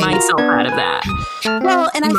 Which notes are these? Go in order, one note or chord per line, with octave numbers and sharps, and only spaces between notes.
F4 F#4 A#4 A#5
B3 D4 D5 G#6
B4 G#5
D#6
A3 A5 F6
C4 E5